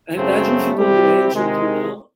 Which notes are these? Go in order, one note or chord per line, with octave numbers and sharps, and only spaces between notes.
F#2 C#3 F#3 A3 C4
G3 C4 E4 G4
C3 D#3 G#3